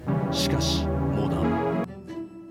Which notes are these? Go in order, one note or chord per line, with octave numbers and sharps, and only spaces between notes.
D#2 C#3 E3 G3 C#4
E3 A#3 C#4 E4 G#4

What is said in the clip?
しかしモダン。